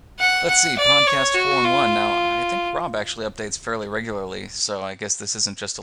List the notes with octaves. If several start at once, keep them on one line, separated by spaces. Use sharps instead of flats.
F#5
F#5
D5
C#5
F#4
F4